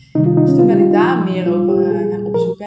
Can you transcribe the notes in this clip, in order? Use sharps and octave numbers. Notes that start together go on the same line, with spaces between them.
C3 D#3 G3 D#4
F4
D#4
C#4
C#3 G3 F4
G4
F4
D#4
A#2 F3
A#2 G3 F4
G4
A#2 G3 G#4
A#2 F3 A#4